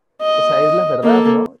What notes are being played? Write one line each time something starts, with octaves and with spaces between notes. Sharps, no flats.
D#5
A#3 A4